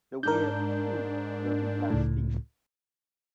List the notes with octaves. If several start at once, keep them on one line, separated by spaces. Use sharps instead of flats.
G#2 D4 A#4 G6
C#2 A2